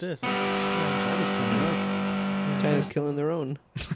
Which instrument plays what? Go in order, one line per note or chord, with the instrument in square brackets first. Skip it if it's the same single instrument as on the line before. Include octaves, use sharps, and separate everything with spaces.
[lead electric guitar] G3 B3